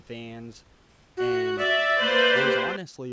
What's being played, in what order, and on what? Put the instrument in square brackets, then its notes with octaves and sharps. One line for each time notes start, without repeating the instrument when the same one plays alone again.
[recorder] F#4
[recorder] D5 [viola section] E5
[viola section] A#3 B4 C5
[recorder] G4